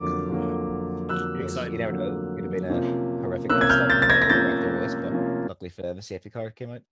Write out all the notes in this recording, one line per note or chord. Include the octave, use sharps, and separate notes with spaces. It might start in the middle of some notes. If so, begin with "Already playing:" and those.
Already playing: F2 D3 F#3 A#3 D6
F2 D3 F#3 A#3
F2 D3 F#3 A#3 E6 F#6
F2 D3 F#3 A#3
C3 F3 A#3 C#4
C3 F3 A#3 C#4 E6 F#6
G#6
F6 G6
G6 A6
A6
G#6 A#6
A#6
C3 F3 A#3 C#4 G6 A6
C3 F3 A#3 C#4